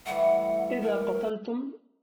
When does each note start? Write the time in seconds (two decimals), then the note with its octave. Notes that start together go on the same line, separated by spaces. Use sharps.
0.06 E3 G3 A3 F#5
0.83 A#4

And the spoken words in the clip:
إذا قتلتم